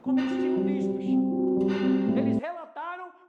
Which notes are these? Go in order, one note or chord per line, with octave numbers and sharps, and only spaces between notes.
C4
F#4
G3
G3
C4
F#4
G3
C4
A2